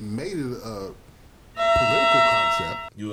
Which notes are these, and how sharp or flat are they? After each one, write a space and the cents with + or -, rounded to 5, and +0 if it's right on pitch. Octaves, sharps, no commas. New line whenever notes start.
E5 +25 A#5 +0